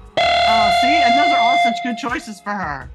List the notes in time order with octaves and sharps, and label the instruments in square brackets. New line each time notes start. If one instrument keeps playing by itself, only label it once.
[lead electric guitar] E5 F5